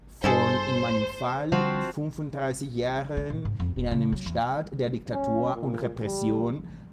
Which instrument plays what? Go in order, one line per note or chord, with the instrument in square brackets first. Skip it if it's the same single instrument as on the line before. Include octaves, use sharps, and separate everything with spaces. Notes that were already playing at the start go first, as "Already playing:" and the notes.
[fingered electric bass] G2 [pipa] E4 G#4 A4 [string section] C5
[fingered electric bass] D3 G3 [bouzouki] F3 C4 F#4
[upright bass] D4
A#2
G#2
F2
E1
C#3
F#3
E2
[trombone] C#4
A#2
G3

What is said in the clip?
von in meinem Fall 35 Jahren in einem Staat der Diktatur und Repression,